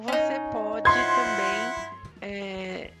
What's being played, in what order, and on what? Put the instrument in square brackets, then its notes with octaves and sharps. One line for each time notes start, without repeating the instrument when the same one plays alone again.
[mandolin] C#4 D#4
[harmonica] F3 E4 F#5 [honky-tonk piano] C6 G#6